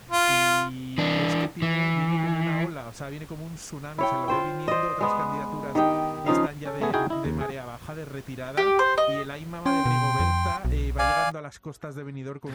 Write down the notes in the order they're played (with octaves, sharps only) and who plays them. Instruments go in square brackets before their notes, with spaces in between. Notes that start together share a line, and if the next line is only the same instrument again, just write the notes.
[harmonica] F4
[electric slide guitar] E3 D4
E3
[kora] E4 C#5 G5
F4 C5 G5
C5 D5 D#5
G#3 B3
D#3 G4 D#5 G5
C#3 F3 D#4 F5
[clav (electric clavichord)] C#4 A4
A3 B3 G#4
D#4 E4 F#4 G#4 G5
E4 D#5
D#2
G#4
[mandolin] G4
C5
D#5
[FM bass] C#4 [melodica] G5 C6
[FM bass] B2
F2
B1
[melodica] D5 F5 G#5